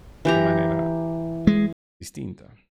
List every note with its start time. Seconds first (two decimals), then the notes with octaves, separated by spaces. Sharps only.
0.25 E3 G4 A#5
1.47 G#3